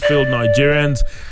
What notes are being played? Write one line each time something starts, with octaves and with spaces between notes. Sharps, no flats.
D5